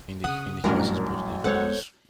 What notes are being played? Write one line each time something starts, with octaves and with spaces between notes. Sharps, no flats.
C#3 F#5 D#6
A1 F#2 A#2 G3 C#4 D4 A#4
G#3 B3 A4 C5 C#5 F#5